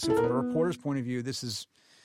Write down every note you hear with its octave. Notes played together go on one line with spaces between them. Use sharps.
E4
A4
A#4
B3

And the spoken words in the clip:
So, from a reporter's point of view, this is